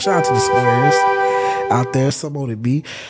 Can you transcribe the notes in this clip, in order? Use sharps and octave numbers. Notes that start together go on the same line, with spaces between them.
G4 B4 G5